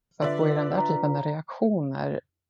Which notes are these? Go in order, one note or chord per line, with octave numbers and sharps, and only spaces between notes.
D3 D4 F4 B4 D5 E5
A#5